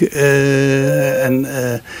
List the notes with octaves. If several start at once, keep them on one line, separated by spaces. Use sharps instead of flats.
C5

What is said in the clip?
Uh, en uh,